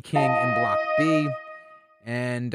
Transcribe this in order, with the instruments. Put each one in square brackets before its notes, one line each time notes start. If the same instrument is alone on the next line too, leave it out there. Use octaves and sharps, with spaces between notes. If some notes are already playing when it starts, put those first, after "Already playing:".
[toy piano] E4 F5 A5 [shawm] D#5